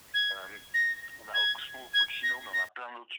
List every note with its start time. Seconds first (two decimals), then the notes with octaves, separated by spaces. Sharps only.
0.14 G#6
0.74 A#6
1.34 G#6
1.94 G#6
2.23 A#6
2.53 A#6